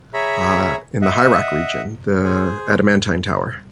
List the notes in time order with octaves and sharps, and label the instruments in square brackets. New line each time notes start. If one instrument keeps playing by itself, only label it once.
[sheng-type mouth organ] G#4 C#5 E5 A#5 B5
D#5 E5 F#5
G#4 C5